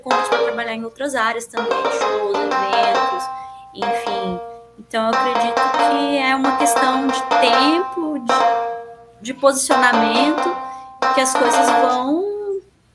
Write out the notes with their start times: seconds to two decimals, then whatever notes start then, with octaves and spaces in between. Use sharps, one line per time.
0.11 G#4 C5
0.32 A#4 D5
1.57 A#4
1.71 C5
1.85 A#4 D5
2.01 G#4 C5
2.34 A#3 D4
2.51 C4
2.73 A#3
2.83 A#3
2.95 C4
3.82 A#3
4.07 A#3
5.13 C4
5.35 A#3
5.57 C4
5.74 D#4
5.79 A#3 D4
6.44 C4
6.60 A#3
6.76 C4
6.93 A#3
7.09 C4
7.31 A#3 D4
7.47 A#3
7.53 C4
8.29 C4
8.40 A#3
9.71 C4
9.93 A#3 D4
10.15 D4 F4
10.38 C4
11.02 C4
11.35 D4
11.45 D#4
11.53 A#3 D4
11.68 A#3 D4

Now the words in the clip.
convite para trabalhar em outras áreas também, shows, eventos, enfim. Então eu acredito que é uma questão de tempo, de, de posicionamento, que as coisas vão